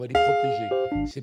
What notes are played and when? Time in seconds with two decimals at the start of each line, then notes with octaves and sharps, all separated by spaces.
0.15 G#4 F5
0.71 G4 C5
0.92 G#1 D4